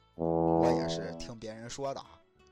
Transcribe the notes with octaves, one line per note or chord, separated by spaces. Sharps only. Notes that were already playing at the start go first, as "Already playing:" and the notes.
E2